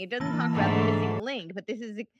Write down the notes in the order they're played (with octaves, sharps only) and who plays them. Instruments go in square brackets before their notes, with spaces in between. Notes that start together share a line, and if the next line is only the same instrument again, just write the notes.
[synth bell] E3 A#3 A5
[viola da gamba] G#2 D3 A3